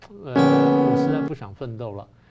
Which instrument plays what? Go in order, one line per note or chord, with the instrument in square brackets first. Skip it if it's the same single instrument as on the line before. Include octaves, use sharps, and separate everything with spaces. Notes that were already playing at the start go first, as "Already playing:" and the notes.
[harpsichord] A#1 D3 G5 [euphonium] B3 [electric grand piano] C#4